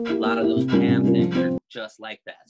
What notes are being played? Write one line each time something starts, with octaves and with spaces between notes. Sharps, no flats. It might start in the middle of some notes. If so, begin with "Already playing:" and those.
Already playing: A#3
E4 G4
A#3
E4 G4
C3
G3 C#4 F4 A#4
C3
G3 C#4 F4 A#4
F3
C4 F4 C5